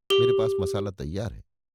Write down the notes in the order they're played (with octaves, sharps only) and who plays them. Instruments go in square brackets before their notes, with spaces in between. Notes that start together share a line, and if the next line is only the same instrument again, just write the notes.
[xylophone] G4 G7